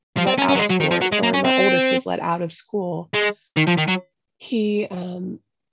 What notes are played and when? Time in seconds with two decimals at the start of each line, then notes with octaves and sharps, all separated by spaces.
0.17 F3
0.27 C4
0.38 C#4
0.49 C#4
0.55 F#3
0.59 G#3
0.70 F#3
0.80 D#3
0.91 F3
1.01 F#3
1.12 G#3
1.23 A#3
1.34 C#4
1.45 C4
3.14 G#3
3.57 D#3
3.67 F3
3.78 D#3
3.88 F#3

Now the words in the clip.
let out of school or, or my oldest was let out of school he um,